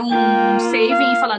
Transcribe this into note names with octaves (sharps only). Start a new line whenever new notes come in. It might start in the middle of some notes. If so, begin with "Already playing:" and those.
A#3 F4 G5
F5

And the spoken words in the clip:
um saving e falar,